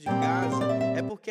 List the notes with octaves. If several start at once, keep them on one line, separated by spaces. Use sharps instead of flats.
A#2 G3 C4 G5
F5
A#4
C5
D5
E5
E5